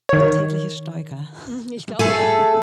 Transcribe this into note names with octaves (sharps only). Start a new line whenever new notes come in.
D#3 C#5
A3 G#4 A4